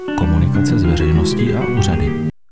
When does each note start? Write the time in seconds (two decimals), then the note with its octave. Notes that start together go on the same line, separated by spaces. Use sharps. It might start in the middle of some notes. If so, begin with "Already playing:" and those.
Already playing: F#4
0.08 D4
0.23 G3
0.39 C3
0.55 D4
0.69 E3
0.84 D#3 F4
1.00 E4 F#4
1.15 G#3 F#4
1.30 B2 G4
1.39 G#4
1.46 B2 G4
1.61 G3 F#4
1.77 G2 G4
1.92 A#3 G#4
2.07 D#3 G4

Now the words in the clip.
Komunikace s veřejností a úřady.